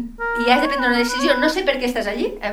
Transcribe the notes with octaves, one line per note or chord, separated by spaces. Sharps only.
A#4
B4
C#5
B4
A#4
B4
C#5
B4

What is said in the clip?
i has de prendre una decisió. No sé per què estàs allí,